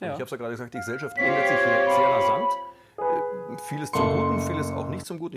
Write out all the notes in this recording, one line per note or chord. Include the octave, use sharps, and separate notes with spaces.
F5
C4 F4 G4 C#5 B6
G#6
B5
G#4 B4
F#1 A3 A#3 C6 C#7